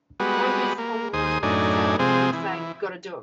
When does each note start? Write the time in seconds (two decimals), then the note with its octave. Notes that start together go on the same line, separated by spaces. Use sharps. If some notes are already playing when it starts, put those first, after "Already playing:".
0.20 G3 G#3 B3 F#4
0.78 A#3
1.13 D#2 G#4 C5 D#6
1.43 F#2 A2 D4 D#4 G#5
1.99 C3 F3 G#3 C4 G#4
2.33 E3